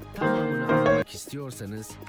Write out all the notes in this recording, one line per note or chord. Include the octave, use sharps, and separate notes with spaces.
D#3 A#3 C5
D#3 A#3 C5
C#5